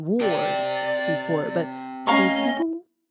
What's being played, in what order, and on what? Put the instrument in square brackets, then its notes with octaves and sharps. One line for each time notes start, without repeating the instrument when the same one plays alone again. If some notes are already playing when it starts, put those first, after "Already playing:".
[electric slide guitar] C4 G4 G5 [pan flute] D5
[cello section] A3 C#4 [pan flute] D#5 [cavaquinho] F5 A#5 C#6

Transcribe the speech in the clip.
war before, but do people